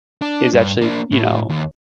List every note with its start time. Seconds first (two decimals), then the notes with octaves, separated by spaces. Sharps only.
0.22 D4
0.53 G2
0.81 A#3 D4
1.12 A2
1.49 D#2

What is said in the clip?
is actually you know